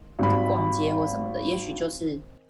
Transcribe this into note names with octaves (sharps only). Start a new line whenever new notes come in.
G#1 G3 B5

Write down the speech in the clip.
逛街或什么的，也许就是